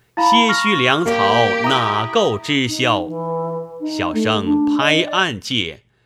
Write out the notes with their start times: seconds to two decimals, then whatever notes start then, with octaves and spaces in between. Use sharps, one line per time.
0.17 E4 F5 A#5 B5
0.48 C#6 F6 A#6
1.06 A#3 G4
1.64 E4 A#5 D#6
2.68 D#4
3.07 E3
3.80 D#4
4.14 A3
4.45 D4
4.80 D#5
5.03 D5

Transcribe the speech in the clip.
些许粮草哪够织销？小生拍案戒，